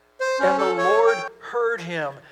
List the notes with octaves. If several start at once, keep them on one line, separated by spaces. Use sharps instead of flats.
C5
C#4
A4
C#5
G5